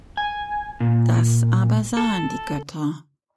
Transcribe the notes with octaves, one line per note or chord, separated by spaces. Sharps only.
G#5
A#2
A4